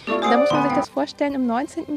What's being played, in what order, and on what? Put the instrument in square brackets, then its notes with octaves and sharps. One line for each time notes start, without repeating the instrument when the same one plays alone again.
[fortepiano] A3 E4 F4 [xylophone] G4 D5 C#6
[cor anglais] C4 [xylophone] C5 D#6 C7 [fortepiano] F#5 G#5
[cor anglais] D5
[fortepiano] D2 [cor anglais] B3 [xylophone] G#5 C6
[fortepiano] G#1 F#2 [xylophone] F5 G5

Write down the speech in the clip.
Und da muss man sich das vorstellen, im 19.